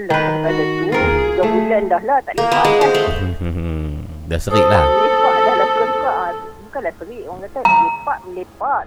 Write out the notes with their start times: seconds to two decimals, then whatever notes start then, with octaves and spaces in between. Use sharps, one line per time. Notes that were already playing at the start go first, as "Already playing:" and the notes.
0.10 D#3 B4
0.44 F#4
0.92 F4 G#4 A#4
1.43 A3
2.38 A#3
2.52 B3
2.65 G#3
2.81 C5
2.95 A3
4.51 A4 C5 D#6
7.65 A#5